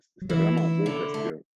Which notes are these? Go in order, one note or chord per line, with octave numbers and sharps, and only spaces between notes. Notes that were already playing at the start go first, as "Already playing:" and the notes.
F#3
E3 E4
E4
D3
A3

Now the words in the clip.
c'était vraiment dur parce que